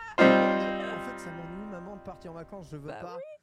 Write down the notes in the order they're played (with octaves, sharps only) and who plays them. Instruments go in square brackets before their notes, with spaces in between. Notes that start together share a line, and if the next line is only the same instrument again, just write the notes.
[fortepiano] G3 C4 D#4 F4 C5